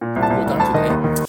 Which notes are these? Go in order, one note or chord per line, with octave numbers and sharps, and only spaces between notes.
A#2
C2
A5
C2
D2
D2 A5
D#3 D#5
D#2
D#3